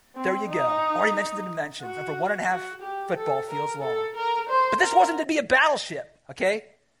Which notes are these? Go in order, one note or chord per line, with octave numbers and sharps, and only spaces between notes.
C4
D#4
F#4
F#4
G4
A4
A#4
A4
A#4
C5
A#4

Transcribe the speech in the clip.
There you go. Already mentioned the dimensions, over one and a half football fields long. But this wasn't to be a battleship, okay?